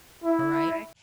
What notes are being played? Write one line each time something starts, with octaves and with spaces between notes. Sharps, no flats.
E4